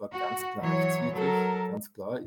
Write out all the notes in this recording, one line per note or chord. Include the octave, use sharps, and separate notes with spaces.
F#4
E3 F#3 C#5
F#3 A4 A#4